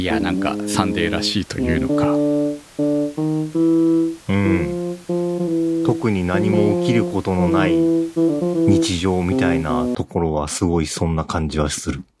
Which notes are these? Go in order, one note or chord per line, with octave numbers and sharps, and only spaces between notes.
A2
G2
F#2
G2
G#2
C3
B2
C3
D3
D3
D#3
E3
E3
F3
F3
F3
E3
F3
F#3
F3
F3
E3
D#3
E3
E3
D3
F3
E3
C3
B2